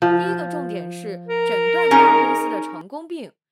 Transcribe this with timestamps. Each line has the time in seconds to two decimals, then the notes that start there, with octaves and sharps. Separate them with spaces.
0.02 F3
1.28 A#4
1.91 C#4 D#4 G#4